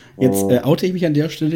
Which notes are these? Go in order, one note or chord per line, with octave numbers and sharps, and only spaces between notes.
G2